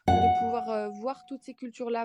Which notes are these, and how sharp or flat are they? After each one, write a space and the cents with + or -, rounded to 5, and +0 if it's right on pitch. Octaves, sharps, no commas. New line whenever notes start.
F#5 -5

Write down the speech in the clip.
de pouvoir euh, voir toutes ces cultures-là.